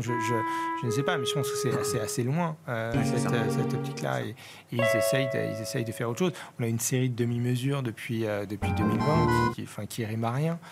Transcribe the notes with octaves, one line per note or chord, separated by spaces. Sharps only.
E4
G#4
C#3 A#3 G4
C#5 E5
A#1 F#2 G5 D7
G#2 D3 D#3 F3 A3 C5
A#2 G3 A3 G5 C6
D#2 A#2
B4 B5 C6